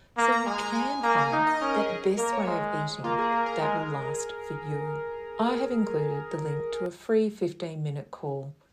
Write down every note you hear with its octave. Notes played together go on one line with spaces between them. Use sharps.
A#3 A#5
A#5
G#3 G#5
A#5
G#5
G#5
A#3 A#5
G#5
D#4 F5
D#5
C#4 A#4
G#4
G#4
A#3 A#4
C#5
G#3
A#3 F4
G#4
A#4
A#4
G#3